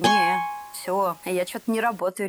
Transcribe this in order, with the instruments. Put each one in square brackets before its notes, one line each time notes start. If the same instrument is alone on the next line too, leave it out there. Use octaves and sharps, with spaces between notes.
[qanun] G#5 C6 C#6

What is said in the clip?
не, все, я что-то не работаю,